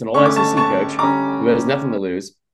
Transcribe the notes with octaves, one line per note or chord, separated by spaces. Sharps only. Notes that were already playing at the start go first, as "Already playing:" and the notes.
D3 A3 C#4 C#6
D6
A5 C#6
A5 C#6
D3 G3 C#4 A#5 D6